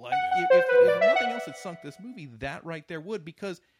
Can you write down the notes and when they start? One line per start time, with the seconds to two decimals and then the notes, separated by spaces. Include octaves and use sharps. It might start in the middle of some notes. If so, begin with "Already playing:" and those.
0.12 F#5
0.31 F#5
0.50 C5
0.68 B4
0.88 D5
1.01 E5
1.15 F#5